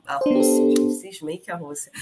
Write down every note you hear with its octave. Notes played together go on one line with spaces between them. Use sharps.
B3 D4 G4 A4 C5